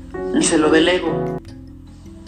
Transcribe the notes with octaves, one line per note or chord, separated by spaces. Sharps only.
F#3 C#4 F#4
F#3 C#4 F#4
C#3 E3 B3 F#4